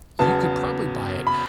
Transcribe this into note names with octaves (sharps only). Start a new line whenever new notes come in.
E2 C#3 F#3 B3 A5
B5